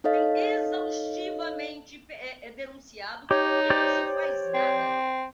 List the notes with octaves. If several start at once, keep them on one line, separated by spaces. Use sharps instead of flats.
D#4 A4 C#5 D#5 F5
D#4 G4 C#5
G4 C5 D5
C4